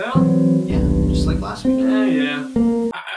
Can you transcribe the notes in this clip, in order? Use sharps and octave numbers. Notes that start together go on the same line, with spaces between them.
E3 F#3 C4
D#1 B1 G2
C4
A#3